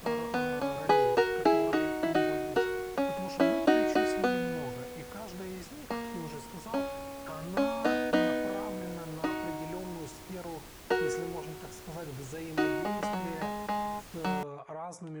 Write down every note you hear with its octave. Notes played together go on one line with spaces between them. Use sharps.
A#3
B3
C#4
G#4 B4
F#4 A#4
E4 G#4
D#4 F#4
E4
D#4 F#4
F#4 A#4
C#4
C#4 E4
D#4 F#4
D#4 F#4
B3
A#3
C#4
C#4
B3 D#4
B3 D#4
D#4 F#4
F#4 A#4
D#4 F#4
G#3
G#3
F#3
G#3
G#3
F#3